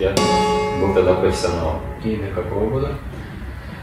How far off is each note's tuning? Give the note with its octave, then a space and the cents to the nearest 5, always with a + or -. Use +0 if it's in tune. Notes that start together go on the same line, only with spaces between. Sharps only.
F#3 +0 G#4 +40 C#5 +30